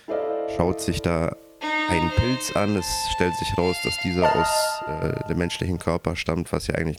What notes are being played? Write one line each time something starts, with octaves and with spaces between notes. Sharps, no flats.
E4 A4 C5 D5 D#5 F5
D#4
C5
A5
F5
D#5 A5 F6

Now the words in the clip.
schaut sich da einen Pilz an. Es stellt sich raus, dass dieser aus äh, dem menschlichen Körper stammt, was ja eigentlich